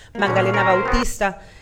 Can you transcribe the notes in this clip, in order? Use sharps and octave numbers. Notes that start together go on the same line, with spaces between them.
A#3 F#4
A#2 D3 C#4
F5
C#4 A#4
C5
B3 C4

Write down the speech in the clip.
Magdalena Bautista,